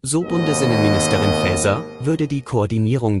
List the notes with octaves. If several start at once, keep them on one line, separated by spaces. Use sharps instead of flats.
G#1 D#2 B2 D#5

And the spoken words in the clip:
so Bundesinnenministerin Faeser, würde die Koordinierung